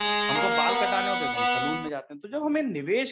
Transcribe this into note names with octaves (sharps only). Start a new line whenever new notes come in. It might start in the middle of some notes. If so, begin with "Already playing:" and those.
Already playing: G#3
A#3
B3
B3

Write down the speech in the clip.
हमको बाल कटाने होते हैं तो हम सलून में जाते हैं। तो जब हमें निवेश